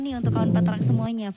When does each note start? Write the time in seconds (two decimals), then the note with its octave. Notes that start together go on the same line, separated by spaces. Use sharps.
0.23 A2
0.36 F3
0.81 B2